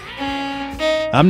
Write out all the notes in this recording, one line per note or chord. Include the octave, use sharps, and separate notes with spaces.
C#4
D#4